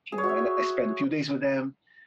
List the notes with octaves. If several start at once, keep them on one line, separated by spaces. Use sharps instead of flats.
G#4
C#5
F#4
E5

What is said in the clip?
You know, and I spend a few days with them.